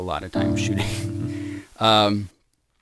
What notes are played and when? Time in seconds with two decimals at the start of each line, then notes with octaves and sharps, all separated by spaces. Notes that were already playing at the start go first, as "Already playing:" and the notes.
0.35 G2 A#2 D4 E4